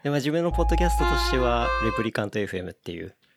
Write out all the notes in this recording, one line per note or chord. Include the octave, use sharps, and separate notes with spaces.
A1 G#5
F4
C5 D6